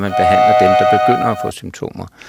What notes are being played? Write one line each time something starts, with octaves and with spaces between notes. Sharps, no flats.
D#5 F#5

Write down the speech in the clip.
man behandler dem, der begynder at få symptomer.